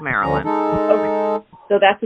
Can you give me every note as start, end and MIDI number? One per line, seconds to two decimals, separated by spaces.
0.22 0.38 38
0.22 0.38 50
0.22 0.38 53
0.22 0.38 61
0.22 0.38 82
0.45 1.36 56
0.45 1.36 63
0.45 1.36 69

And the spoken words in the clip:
Marilyn? Okay. So that's